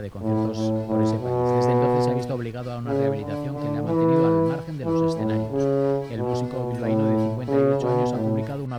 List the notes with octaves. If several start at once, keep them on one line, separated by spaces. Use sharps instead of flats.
A2
A2
A2
B2
C#3
D3
D3
E3
E3
A2
C#3
B2
B2
A2
C#3
B2
A2